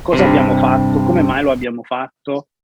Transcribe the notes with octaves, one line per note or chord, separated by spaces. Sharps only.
G2 C3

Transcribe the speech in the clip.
Cosa abbiamo fatto? Come mai lo abbiamo fatto?